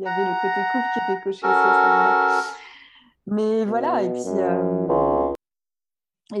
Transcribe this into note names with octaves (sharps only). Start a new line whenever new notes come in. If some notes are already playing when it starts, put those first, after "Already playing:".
F#5 A#5
C#4 F#4 A4 A#4
B2
F#2
G#1 C#2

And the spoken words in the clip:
y avait le côté couple qui était coché aussi à ce moment-là. Mais voilà, et puis, et